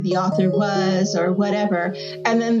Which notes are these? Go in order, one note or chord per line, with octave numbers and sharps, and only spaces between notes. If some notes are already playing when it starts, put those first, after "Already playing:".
Already playing: D#3
C#5
D#3 D#5
G#4
D#3 F#4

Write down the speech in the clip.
the author was or whatever. And then